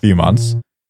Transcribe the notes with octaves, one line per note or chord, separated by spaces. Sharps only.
A#2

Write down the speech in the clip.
few months